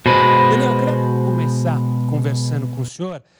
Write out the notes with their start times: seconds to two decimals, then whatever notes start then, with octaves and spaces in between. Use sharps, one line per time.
0.06 B2 G#3 F#4 C5 B5